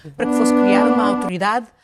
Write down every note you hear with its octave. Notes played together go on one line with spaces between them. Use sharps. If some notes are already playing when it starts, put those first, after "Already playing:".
B3 D4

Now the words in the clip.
para que fosse criada uma autoridade